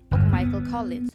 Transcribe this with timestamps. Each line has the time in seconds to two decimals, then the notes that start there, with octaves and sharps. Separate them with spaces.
0.11 G1 E2
0.33 B3